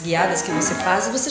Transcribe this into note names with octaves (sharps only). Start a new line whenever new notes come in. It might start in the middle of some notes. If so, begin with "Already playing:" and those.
C#4 F4 G4 B4 A#5
A#4
C2 D3 B3 D#4 G#4
F#2
C#5 D#5 G5
C#5